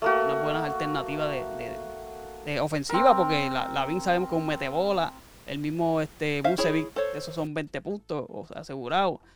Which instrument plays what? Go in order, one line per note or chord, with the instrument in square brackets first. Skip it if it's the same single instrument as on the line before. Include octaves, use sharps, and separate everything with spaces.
[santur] A3 A#3 F#4
C4 A#4
[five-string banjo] C#4 C5 E5 F5
E4 G#4 C#5
A4 C5 C#5